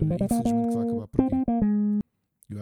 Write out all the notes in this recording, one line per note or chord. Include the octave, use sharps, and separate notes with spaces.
D#3
F3
G3
A#3
A#3
C4
C4
A#3
G#3